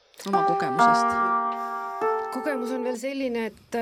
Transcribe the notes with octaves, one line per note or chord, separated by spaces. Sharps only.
G4
A#3
A4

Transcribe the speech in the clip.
oma kogemusest? kogemus on veel selline, et